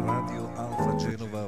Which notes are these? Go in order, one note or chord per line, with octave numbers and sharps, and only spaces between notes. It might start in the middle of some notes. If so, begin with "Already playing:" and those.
Already playing: A#2 F3 A3 D4
B5
G#5
D#2 D#3 G#3 B3 A5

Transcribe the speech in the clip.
Radio Alfa Genova